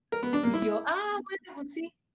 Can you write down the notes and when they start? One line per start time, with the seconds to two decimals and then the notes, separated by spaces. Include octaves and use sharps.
0.12 A#4
0.23 B3
0.33 D4
0.43 A#3
0.54 E4